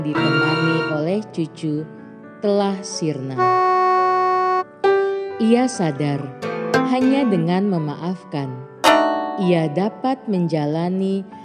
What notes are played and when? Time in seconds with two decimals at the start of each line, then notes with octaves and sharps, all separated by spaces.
0.15 C3 D#3 A#3 D#4 E4 F#4 A#4 F6
3.38 F#4
4.84 G4
6.42 E3 F3 A3
6.74 C4
7.01 A3 B3
8.84 A3 D4 D#4 F#4